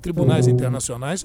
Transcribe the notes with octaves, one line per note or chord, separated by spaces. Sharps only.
F3
C3
B2